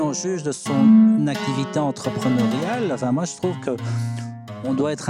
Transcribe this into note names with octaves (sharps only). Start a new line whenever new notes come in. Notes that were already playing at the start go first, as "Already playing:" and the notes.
Already playing: F3 G3
G3 A3
F#3 G#3
F#3 G#3
G3 A3
G3 A3
F3 G3
D3 E3
C#3
C3
A#2
G#2
G2